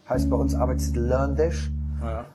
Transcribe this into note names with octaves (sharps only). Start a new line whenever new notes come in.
D2 C#4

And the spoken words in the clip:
Heißt bei uns Arbeitstitel LearnDash. Ja.